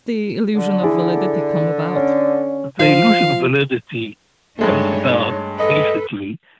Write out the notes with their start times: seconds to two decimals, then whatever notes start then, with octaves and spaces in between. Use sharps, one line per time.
0.55 D3
0.83 E4 G#4 D5
1.96 C#4
2.79 F3 F5
4.59 G2 G#3 A3 D4 D#4 C#5
5.59 A4 B4 D#5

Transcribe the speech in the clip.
the illusion of validity come about? The illusion of validity comes about basically